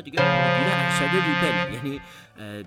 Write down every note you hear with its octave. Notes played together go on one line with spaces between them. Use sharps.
C#3 F3 C5 F5